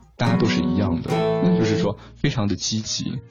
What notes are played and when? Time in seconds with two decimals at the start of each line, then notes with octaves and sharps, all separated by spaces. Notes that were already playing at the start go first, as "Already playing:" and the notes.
0.25 E2 B2 F#3
1.08 A2 E3 A3 E4 A4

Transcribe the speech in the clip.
大家都是一样的，就是说非常的积极，